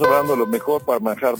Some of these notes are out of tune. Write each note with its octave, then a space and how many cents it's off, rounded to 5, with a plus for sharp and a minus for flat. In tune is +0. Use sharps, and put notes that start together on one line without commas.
B4 +45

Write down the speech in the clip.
hablando de lo mejor para manejar